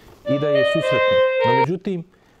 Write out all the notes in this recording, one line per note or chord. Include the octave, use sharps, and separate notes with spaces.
D5
D#5
C5
A#4